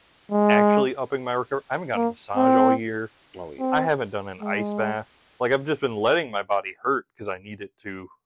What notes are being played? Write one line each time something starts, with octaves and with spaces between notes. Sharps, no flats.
G#3
A#3
C4
C4
G#3